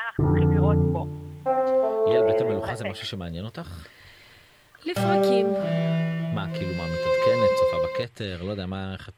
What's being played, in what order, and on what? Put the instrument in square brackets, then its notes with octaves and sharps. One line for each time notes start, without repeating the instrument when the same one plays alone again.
[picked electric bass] F2 D3
[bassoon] C4
A3
A2
[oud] G3
[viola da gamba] E3
C5